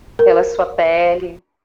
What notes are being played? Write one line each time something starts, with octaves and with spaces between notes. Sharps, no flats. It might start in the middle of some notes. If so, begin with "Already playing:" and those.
A#4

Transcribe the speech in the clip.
pela sua pele,